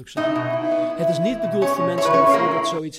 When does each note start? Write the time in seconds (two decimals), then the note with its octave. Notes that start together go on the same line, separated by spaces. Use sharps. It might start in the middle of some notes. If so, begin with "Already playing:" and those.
0.17 D#4 E4 D#5
0.35 B2
0.53 E4
0.71 B3
0.90 E4
1.07 E4
1.26 E4
1.43 B2
1.61 B3 C#4 C#5
1.79 B2
1.98 E4 C#5
2.05 B4
2.13 C#4 E4 C#5
2.33 G#3 A#3 A#4
2.51 E4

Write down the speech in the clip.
ook zei. Het is niet bedoeld voor mensen die bijvoorbeeld zoiets